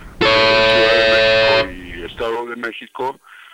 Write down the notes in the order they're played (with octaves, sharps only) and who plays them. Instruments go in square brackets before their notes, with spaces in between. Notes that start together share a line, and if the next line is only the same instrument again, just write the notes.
[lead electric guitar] A4 C#5